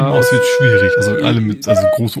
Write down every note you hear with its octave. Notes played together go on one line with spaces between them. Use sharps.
B4
D#5
E5
D#5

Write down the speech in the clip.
Mouse wird schwierig. Also alle mit, also große